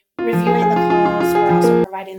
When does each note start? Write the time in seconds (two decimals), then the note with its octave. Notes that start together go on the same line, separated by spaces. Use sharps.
0.19 F4
0.33 F3
0.47 G#4
0.62 G#4
0.76 F4
0.90 F4
1.05 F4
1.20 F4
1.35 G#4
1.49 F3
1.64 A#3